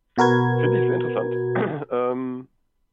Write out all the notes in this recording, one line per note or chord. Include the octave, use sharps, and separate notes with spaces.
B2 F#4 A#4 B4 G#6